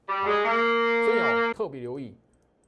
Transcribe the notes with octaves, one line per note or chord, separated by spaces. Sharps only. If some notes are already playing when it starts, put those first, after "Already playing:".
G3
G#3
A#3